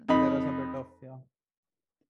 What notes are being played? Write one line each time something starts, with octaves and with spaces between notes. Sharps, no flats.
F2 D#4 B5